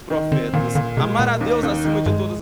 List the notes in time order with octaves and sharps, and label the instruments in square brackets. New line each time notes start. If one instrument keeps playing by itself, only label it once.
[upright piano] D#3
[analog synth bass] D3 [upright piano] C4
[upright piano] A#2 [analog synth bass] D#3
[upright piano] A#2 [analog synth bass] D3
[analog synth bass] C3 [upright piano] G#3
[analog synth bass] A#2 [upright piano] A#3
[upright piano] D#2
D#2
D#3
[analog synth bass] G2 [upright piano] G#3